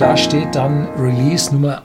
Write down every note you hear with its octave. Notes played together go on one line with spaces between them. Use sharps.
F2 A#2 D#4 D#5 G#5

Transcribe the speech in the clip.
da steht dann Release Nummer